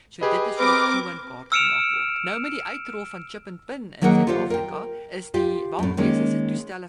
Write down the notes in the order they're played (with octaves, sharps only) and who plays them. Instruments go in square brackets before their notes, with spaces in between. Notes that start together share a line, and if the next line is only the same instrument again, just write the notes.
[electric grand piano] G4 G#4 D#5 [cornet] B4
[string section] C4 D6 [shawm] A#4 [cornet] B4
[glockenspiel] E6 F6 C#7 D7 E7 F7
[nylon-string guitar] D#3 F#3 A#3 G#4 A#4 F#5
F4 G4 A4 C5 F5
A#4 G5
F4 G4
F#2 A2
D#3 G#3 A#3 C#4